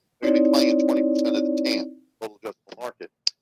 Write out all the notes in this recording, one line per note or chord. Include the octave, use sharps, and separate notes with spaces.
C4 D#4 E4 C#5 D5